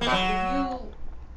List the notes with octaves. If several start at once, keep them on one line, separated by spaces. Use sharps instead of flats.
A#3
B2
F#3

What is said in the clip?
If you